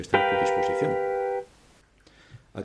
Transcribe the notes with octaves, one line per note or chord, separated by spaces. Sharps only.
G4 A#4 B4 F5 G5